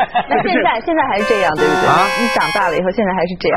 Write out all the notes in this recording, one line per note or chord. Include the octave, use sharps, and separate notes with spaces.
C5 D5
F#3 F4 F#4 A5
C5 G#5 B5 C#6
G#5 C6 C#6
C5